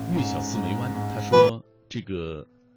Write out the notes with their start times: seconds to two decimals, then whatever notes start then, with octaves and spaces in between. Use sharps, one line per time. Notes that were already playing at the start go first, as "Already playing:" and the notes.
Already playing: A1
0.16 G#2
0.55 G#2
0.94 G#2
1.33 E3 B4